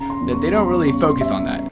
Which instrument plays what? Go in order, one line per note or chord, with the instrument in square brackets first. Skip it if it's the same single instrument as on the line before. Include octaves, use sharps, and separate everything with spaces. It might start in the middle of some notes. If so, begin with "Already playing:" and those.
Already playing: [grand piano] C#3 A#5
C6
E2
C#6
G3 A#5
C#6
C#3 C#6
C6
G3 E5